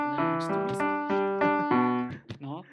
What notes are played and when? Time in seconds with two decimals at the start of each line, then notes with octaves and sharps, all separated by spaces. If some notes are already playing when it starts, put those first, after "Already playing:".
Already playing: D4
0.18 E3
0.49 G3
0.80 D4
1.10 G3
1.41 D4
1.71 B2